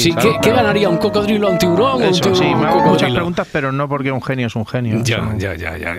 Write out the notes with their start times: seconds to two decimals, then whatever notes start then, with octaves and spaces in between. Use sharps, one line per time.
0.10 E3
0.25 G#1 C#6
0.35 E5
0.40 F#2
0.45 E5
0.55 G#1 C#5
0.70 E3
0.86 A3 D#5
1.01 G#2
1.17 A1
1.32 F#3
1.46 A3 E5
1.62 G#2
1.76 A1
1.93 F#3
2.07 C#4
2.23 B2
2.38 C#2
2.53 A3
2.68 C#4 G#5
2.79 A5
2.84 B2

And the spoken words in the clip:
Sí, ¿sabes? ¿qué, ganaría un cocodrilo a un tiburón o un tiburón sí, me hago muchas preguntas, pero no porque un genio es un genio. Ya, ya, ya, ya.